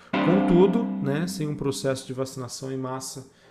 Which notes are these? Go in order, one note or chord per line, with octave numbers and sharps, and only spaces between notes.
G3 C4 D4 G4 C5 F5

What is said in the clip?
Contudo, né, sem um processo de vacinação em massa,